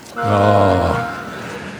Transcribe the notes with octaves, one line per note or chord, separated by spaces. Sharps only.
A#3 F4 F5 E6 F#6